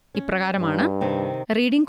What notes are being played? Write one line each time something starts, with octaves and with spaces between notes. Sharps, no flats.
C#4
G2
C3 D#3 C4